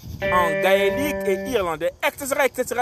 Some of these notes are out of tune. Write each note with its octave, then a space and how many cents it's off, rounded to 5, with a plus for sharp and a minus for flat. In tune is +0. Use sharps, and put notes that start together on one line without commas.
G3 -10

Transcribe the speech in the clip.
en gaélique et irlandais, etc., etc.